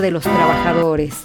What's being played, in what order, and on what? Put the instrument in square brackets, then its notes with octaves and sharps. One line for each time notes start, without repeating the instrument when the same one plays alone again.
[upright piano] C#2 G3 [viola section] B3 F5 B5